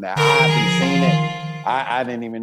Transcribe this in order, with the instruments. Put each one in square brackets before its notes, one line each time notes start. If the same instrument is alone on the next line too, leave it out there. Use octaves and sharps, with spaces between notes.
[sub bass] D3 [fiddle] A#4
[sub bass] D#3
[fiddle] G#4
[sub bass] F3
[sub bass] F3 [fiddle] F4
[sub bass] D#3